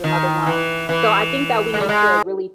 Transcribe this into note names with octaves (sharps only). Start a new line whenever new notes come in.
D#3
E3
E3
G#3
G3
G#3